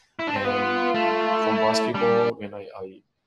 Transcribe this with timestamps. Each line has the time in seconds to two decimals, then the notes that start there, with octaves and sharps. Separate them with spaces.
0.19 E4
0.27 D4
0.36 C4
0.44 B3 F4
0.95 A3
1.45 E4
1.94 G3 D4